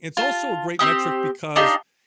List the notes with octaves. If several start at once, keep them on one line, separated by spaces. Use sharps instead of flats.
F4 A5
C4 E4 G4 D#6
D4 D#4 F4 G4